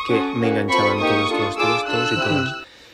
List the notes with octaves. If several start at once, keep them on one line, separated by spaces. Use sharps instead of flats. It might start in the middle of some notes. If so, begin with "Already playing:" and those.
Already playing: C#6 D#6
C#4 F#4 A4
A#3 C#4 F#4
C4 F4 A4 B5 C#6
A#3 D#4 G4 C#6 D#6
D4 F4 A4
D4 F4 G#4 D6 E6
D4 F4 A4 E6 F#6
C4 E4 G4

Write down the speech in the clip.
que me enganchaban, todos, todos, todos, todos y todas.